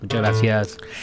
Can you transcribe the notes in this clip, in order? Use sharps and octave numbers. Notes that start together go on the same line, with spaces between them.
C#3
A2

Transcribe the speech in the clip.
Muchas gracias.